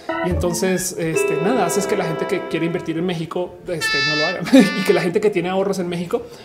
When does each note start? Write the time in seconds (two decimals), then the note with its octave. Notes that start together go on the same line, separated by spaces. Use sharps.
0.09 E4 E5 F#5 A#5 B5
0.30 E2 D3 C#5 D5
0.45 A3 A#5
0.68 A5 G#6
1.13 C2 E4 G4 G#4 E7
3.82 A4
4.58 D4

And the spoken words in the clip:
Y entonces, este, nada, haces que la gente que quiere invertir en México este, no lo haga y que la gente que tiene ahorros en México